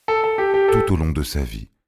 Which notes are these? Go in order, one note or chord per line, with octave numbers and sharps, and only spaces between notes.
A4
A4
G4
G4
A4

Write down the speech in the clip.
Tout au long de sa vie,